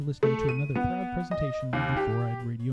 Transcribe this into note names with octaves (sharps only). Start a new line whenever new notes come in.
A3
D#7
B3
D#5
D#2
G4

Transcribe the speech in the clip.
listening to another proud presentation of the Four Eyed Radio